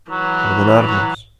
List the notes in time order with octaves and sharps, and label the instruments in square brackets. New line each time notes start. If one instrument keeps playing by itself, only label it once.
[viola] E3 [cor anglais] F#3
[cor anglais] F#3